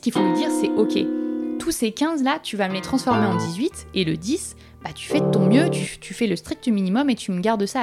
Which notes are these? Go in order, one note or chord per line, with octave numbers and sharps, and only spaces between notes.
B3 D#4 F4 C5 A5 A#5
D#3 F3
A2 G4 A4 F5
B4
C2 D3 F#3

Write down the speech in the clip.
qu'il faut lui dire, c'est OK tous ces 15 là, tu vas me les transformer en 18 et le 10, bah tu fais de ton mieux, tu, fais le strict minimum et tu me gardes ça